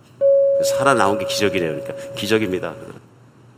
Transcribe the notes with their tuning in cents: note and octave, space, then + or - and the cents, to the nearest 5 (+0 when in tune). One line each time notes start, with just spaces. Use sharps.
C#5 -5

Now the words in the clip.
살아나온 게 기적이네요. 그러니까 기적입니다.